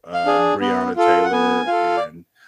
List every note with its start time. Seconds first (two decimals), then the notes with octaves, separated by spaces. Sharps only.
0.14 F5
0.25 D4 G#4
0.61 B3
0.96 F4 A4
1.24 F#5
1.32 B3 G#5
1.67 F4 A4 F5
1.97 D5